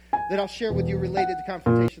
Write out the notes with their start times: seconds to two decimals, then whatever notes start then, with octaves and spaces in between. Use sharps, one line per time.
0.13 G#5
0.70 E1
1.17 F#5
1.66 A#2